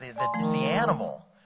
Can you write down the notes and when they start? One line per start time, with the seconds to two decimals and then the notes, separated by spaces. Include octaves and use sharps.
0.16 D5 G#5 C6
0.34 D#3 F3 A3